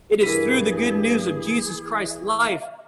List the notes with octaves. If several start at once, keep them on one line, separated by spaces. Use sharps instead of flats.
G2 E3 E4 G#4 A#4 B4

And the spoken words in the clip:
It is through the good news of Jesus Christ's life,